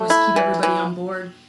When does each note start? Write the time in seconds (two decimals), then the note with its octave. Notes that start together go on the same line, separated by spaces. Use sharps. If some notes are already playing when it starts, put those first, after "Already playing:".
Already playing: A3
0.10 E4
0.36 E3
0.63 E3